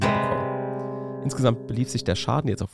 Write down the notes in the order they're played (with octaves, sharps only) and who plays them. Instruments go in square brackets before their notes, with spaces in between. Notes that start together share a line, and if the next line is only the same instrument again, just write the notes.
[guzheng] C3 G3 G#3 B4